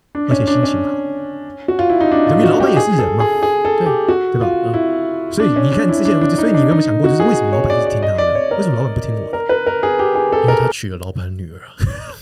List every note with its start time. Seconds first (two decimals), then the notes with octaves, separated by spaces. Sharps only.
0.15 D4
0.31 C#4
0.47 D4
0.63 C#4
1.68 F#4
1.79 F4
1.90 E4
2.00 D#4
2.12 D4
2.27 F4
2.44 F#4
2.60 G4
2.77 G#4
2.99 A4
3.20 G#4
3.43 G#4
3.65 A4
3.86 G4
4.08 F#4
4.41 F4
4.74 E4
5.40 D4
5.56 C#4
5.72 D4
5.89 E4
6.05 D4
6.21 D4
6.38 D#4
6.54 D4
6.71 D#4
7.04 F#4
7.20 G#4
7.53 C#5
7.70 D5
7.86 D5
8.03 D#5
8.18 D5
8.35 C#5
8.51 A#4
9.33 A#4
9.49 B4
9.67 A#4
9.83 G#4
9.99 G4
10.15 G#4
10.32 A4
10.48 A#4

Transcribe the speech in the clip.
而且心情好，对不对？老板也是人嘛，对对吧？嗯，所以你看这些，所以你有没有想过，就是为什么老板一直听他的？为什么老板不听我的？因为他娶了老板女儿啊。